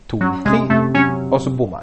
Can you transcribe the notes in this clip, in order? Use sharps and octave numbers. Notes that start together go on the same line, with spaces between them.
F#3 C#4
C3 G#3
C3 A3
F#3 C#4